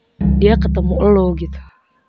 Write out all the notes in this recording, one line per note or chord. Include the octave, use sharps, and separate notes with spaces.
C#2 E3 G3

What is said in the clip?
dia ketemu lo gitu.